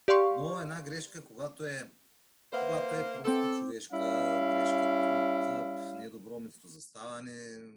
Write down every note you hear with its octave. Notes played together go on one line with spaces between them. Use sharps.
G4 D5 F5 C6 C#6
A#3 B4 C5 E5 F#5
C4 A4 D6
G3 C#4 E4 F5